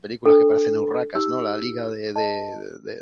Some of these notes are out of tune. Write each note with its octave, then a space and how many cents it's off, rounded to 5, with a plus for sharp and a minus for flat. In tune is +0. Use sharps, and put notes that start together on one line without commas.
D4 +0 A4 +0
D#4 +30 G4 +0 E6 +0
D#5 -10 A5 +0